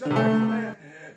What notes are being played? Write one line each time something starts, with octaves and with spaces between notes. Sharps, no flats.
D3
C3
A3